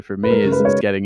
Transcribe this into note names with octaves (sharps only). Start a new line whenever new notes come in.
B4
G#3 A#4
C#3
B4
G#3
C#5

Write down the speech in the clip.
for me is is getting